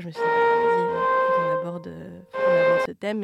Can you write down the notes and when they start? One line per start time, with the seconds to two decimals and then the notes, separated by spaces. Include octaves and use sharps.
0.18 A#4
0.92 C5
2.37 C5